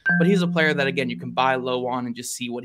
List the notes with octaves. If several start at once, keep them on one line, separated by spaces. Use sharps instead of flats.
F3 G6